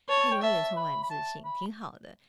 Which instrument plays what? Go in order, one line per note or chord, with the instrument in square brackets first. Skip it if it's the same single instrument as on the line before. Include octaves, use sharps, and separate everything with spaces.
[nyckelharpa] C#5 [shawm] A5
[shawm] A5
G5
[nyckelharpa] E5 [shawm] A5
[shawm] B5
B5
A5
B5